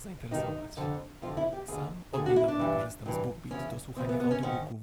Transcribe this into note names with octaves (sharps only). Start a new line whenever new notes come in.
G2 D#3 D#4
F2 D3
F2 D3 F4
E4
G4
D#2 D3 G#4
D#2 D3 G#4
F#4
E4
D4
G2 E3
G2 E3
E2 C#3 E3 C#4
E2 C#3 E3 C4
B3
B3
C#4
G#2 D#3 C#4